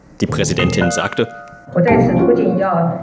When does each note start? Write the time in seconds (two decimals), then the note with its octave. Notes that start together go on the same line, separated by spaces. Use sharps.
0.29 D#1
0.59 E1 D#6 C7 E7
0.80 D5 F5 F#6
1.87 B1 C3 G3 A#3 A5 D7
2.17 A#3 C#4 F4 F#4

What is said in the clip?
Die Präsidentin sagte,